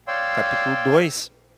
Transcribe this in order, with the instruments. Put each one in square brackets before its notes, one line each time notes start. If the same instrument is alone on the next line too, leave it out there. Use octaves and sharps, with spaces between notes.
[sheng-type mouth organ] C#5 D5 F5 G5 C6 E6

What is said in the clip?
capítulo 2,